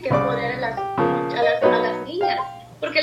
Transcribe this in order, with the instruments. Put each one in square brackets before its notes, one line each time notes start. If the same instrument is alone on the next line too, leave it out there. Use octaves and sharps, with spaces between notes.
[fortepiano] C2 C#3 D5 D6
G4
C#3 F3 A#3
D#5
F#3 B3 D#4 B4 C#5
F5 G5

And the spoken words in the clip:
que empodere a las, a las, a las niñas. Porque